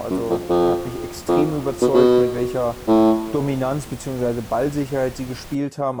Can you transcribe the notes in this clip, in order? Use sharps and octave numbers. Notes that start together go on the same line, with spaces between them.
F#2
F2
F2
F2
B2
B2
A2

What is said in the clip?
Also hat mich extrem überzeugt, mit welcher Dominanz bzw. Ballsicherheit sie gespielt haben.